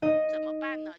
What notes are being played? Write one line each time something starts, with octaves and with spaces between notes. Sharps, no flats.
D#4 D#5